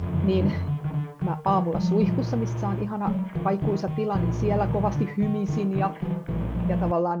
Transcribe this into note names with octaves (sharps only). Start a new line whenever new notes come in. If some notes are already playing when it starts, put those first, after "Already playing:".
Already playing: F#1 F2
D3 E3
D3 E3
D3
D#3
D3
D#3
D#3 F3
F3 G3
C2 A#2
F#3 G#3
D#3 F3
D3 E3
D#3
B1 A#2 D#3 F3
E3 F#3
D#3 F3
D3
D#3
D3 E3
D3 E3
E3 F#3
A#1 A2 E3 F#3
F3 G3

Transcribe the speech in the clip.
niin mä aamulla suihkussa, missä on ihana kaikuisa tila, niin siellä kovasti hymisin ja, ja tavallaan